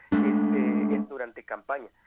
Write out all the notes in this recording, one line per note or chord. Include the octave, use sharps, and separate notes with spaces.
G#3 A3 D4